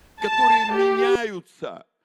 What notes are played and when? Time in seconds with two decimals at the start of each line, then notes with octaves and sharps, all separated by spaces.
0.23 A5
0.74 G4